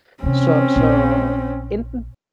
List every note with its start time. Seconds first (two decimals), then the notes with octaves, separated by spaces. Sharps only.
0.23 C3 E3 C4 C#4
0.76 A#1